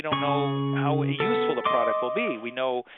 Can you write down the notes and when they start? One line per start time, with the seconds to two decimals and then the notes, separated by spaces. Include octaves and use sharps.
0.12 C#3 G#4 C#6
1.20 B3 A4
1.65 D#5 C6 D6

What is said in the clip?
don't know how useful the product will be. We know